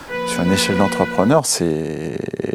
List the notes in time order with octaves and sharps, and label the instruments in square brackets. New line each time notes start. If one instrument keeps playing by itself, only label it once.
[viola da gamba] F3 A#3 [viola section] B4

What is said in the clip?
Sur une échelle d'entrepreneur, c'est